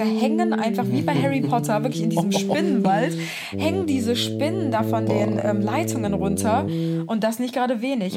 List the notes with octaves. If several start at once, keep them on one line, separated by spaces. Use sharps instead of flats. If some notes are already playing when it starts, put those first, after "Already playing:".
Already playing: A3
G3
E3
D3
E3
G3
G3
E3
G2
G2
A2
A2
A2
E2
G2
E3